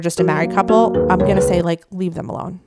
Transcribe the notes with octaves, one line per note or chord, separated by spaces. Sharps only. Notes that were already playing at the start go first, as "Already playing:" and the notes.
F#3 F#4 A#4
A#3
A#3 F#4 A#4
D#2 G#4 B4
C#2 A#4 C#5
G#4 B4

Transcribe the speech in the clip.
just a married couple, I'm going to say, like, leave them alone.